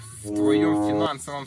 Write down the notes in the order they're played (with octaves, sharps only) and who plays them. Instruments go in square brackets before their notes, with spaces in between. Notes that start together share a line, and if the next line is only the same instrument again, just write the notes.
[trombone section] G#2